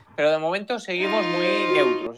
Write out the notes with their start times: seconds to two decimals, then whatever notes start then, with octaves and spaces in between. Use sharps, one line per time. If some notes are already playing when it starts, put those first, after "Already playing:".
0.98 D#4 F4
1.33 C5
1.69 F#4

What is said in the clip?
pero de momento seguimos muy neutros.